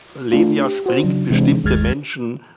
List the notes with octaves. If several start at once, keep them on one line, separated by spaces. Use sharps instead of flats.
A3 D4 F4
G4
F#4 C5
C#3 F#3 D4
C3 E3 G#3 C4 D4
G1 D#2 G#3 F6 G#6 A6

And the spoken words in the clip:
Levia springt bestimmte Menschen